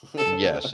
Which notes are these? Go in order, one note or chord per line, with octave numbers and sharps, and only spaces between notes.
A4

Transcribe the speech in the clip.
yes.